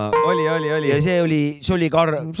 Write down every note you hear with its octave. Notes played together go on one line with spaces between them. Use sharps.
A#4 C6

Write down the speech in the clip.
oli, oli, oli. ja see oli, see oli kar-,